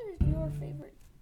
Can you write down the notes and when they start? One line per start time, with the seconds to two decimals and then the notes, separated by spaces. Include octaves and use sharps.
0.21 D3